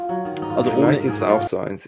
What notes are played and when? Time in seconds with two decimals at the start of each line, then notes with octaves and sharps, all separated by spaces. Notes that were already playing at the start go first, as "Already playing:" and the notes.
Already playing: F4
0.09 F#3
0.25 D#3
0.42 G#2 D#4
0.50 F4
0.58 G#2
0.66 D#4
0.74 G#2
0.91 G#2
1.00 A#4
1.07 G#2 G#4
1.21 F#4
1.30 F4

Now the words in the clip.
Also Vielleicht ist es auch so eins.